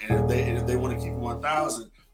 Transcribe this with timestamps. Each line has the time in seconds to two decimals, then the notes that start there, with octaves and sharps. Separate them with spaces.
0.10 D#1 G#4
1.58 E4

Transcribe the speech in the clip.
And if they and if they want to keep them one thousand,